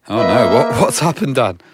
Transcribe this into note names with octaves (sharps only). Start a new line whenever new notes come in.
A#3 B4 D#5 E5